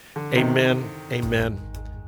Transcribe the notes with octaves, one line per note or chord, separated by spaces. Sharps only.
D3
C3 D#3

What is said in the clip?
amen, amen,